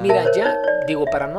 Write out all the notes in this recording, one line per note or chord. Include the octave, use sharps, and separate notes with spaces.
A#4 E5 A5
A#4 C5 C#5
D#4 C#5
C#5 D5
E5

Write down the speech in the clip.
mira, ya digo, para no